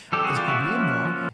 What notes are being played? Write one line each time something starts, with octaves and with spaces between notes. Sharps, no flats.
E3 G3 C4 G4 A4
F#4 G#4
F4 G4
E4 F#4
F3 A#3 C#4
F3 A#3 C#4